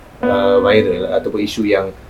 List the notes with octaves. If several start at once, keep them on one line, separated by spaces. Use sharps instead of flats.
B3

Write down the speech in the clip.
uh, viral ataupun isu yang